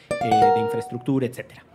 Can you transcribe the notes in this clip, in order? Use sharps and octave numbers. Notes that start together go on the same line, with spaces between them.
D5
F5
F#5
A#4